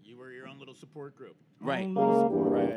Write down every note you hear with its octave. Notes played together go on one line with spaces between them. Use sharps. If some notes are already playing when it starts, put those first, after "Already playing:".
C#3 G#3 A#3
E2 G2 A#3 D4 G4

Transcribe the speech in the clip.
You were your own little support group. Right. Own little support Right.